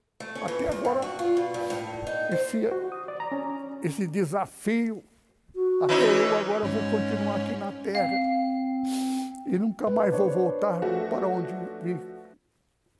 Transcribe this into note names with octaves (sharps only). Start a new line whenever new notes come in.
A3
C#4
E3
E2
G2
F#4
F4
B2
G2
A2
D#4
C5
F#4
D#6
D5
A#5
C#4
F#4
E3 C#4 D#4
G#2 C#4
C4 F5
B4
D4 C5 C#5
F3 A3 F#4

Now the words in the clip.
Até agora, esse, esse desafio, até eu agora vou continuar aqui na terra e nunca mais vou voltar para onde vi.